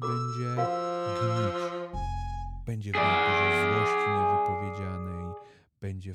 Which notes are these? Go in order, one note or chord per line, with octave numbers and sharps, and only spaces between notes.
F#4 A4 D6 E6
F3 F#4 A#4 F5 E6
F1 G#5
G#4 D5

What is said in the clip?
będzie gnić. Będzie w niej dużo złości niewypowiedzianej, będzie